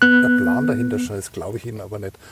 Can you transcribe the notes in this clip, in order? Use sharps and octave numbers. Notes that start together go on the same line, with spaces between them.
B3 F#6